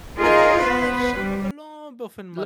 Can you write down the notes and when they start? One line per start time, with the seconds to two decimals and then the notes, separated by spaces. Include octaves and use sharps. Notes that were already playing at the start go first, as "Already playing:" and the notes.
0.19 D#4 F4 G#4 A#4
0.61 B3 B4 C5
1.16 G3